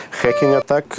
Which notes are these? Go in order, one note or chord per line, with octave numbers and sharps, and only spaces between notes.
D5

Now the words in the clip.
hacking attack.